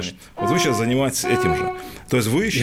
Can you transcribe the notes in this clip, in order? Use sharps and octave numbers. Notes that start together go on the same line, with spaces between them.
F4
F#4